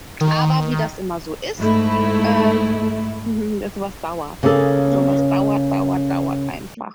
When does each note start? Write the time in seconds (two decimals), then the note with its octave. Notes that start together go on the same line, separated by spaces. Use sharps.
0.21 D#3
1.58 G#2 A3 E4
4.43 C#3 A#3 C#4 G#4 A4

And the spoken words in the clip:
Aber wie das immer so ist, ähm, sowas dauert. Sowas mhm. dauert, dauert, dauert einfach.